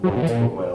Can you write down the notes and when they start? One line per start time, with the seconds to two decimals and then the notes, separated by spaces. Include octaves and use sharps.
0.03 F#3
0.10 G2
0.16 B2
0.22 E3
0.29 A#2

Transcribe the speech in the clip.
huomaat, että se koko ajan